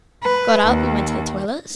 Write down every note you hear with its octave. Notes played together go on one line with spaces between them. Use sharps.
B4
D#2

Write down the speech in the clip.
got up and went to the toilets.